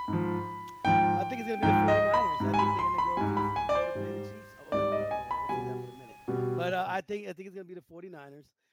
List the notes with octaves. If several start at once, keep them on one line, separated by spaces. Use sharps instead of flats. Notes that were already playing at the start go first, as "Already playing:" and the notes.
Already playing: B5
G#2 F3
G#2 F3 G5
G#2 F3 G5
D#5
B5
G#2 G3
G#5
B5
C6
B5
G#2 G3 G#5
B5
G#5
D5
C5
G#2 G3
G#2 G3 D5
D#5
G#5
B5
B2 G3 G#5
B2 G3